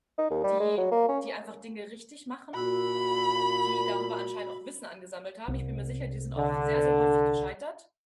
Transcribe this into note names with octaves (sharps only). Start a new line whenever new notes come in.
D#4
D#2
G3
G#3
F#3
A#3
C#4
A#2 F#4 B5 E6
C2
D3